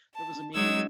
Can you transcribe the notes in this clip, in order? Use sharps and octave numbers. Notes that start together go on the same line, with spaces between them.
A5
F#3 G#3 D#4 E6 G#6